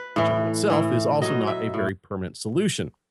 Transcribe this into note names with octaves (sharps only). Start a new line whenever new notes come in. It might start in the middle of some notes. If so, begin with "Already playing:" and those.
Already playing: B4
A2 E3
A2 E3
B2 F#3 D#5
E5
A2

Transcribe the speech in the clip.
which unto itself is also not a very permanent solution.